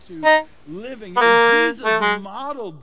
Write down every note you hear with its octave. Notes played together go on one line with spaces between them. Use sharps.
D#4
B3
A#3
A3
G#3